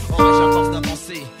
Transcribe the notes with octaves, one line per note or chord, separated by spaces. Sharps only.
D4 A#4